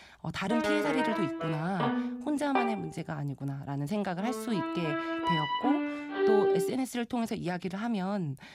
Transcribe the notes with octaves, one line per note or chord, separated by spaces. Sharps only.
D#4
G#3
D#3
D#4
E4
E3
A#3 B3
G4
A3
E4
E4
B5
D4
G4